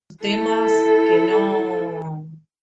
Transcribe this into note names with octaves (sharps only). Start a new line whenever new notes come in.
E4 A4